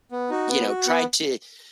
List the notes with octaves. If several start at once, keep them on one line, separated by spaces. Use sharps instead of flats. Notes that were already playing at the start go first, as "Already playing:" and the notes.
B3
D#4 F#4
B3
F#4
B3 F#5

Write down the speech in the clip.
you know, tried to